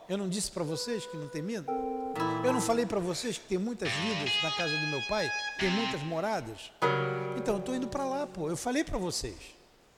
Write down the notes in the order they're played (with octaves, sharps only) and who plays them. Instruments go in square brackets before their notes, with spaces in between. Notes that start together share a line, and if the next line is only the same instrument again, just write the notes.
[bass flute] B4
[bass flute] C4 [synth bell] A4 A#4 G5
[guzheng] A#2 E4 [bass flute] E3
[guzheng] E4 [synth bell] A5
[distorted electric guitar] G2
G#4
G#5
C3
[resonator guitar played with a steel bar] C#3 F#3 G3 A#4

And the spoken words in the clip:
eu não disse para vocês que não tem medo? Eu não falei para vocês que tem muitas vidas na casa do meu pai? Tem muitas moradas? Então eu estou indo para lá, pô. Eu falei para vocês.